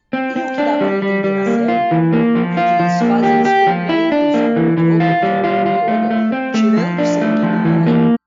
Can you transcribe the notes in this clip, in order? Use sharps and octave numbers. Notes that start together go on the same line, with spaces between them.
C4
C4
D4
G3
G3
G3
A#3
F4
E3
A#3
F3
F4
F3
A#3
G4
G4
F3
E4
D4
A#3
E3
E3
F4
G3
F4
F4
A3
A3
C4
A3
F3
D4
A3
F3
E3
A#3